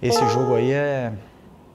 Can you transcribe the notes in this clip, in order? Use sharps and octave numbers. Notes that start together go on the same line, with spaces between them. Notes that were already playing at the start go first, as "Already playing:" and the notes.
A#3
A4
G#4